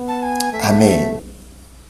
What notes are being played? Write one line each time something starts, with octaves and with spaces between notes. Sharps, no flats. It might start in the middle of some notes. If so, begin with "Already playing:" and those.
Already playing: B3
A5
G#5
A3 E5
F#5
E5
F#5
E5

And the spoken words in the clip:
Amen.